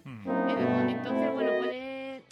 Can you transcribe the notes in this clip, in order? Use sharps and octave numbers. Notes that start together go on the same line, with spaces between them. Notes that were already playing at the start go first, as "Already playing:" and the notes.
F#3 A#3 C4 C#4 D#4 E4
G2 B2 A3
A3 C4 E4
F#4 A4 A#4 D#5